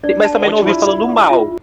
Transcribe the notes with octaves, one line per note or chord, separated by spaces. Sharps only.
D4 D5
A5
G4
F4
E4 C#6
D5
C#6
F4